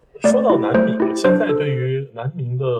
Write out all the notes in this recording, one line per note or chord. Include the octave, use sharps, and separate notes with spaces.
A3 D5
E4 G4
A3 C5
E4 G4
D4 C5
A4